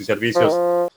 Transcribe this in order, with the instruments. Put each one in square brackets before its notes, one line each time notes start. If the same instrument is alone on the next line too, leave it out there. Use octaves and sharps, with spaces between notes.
[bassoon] F3
D#3
F3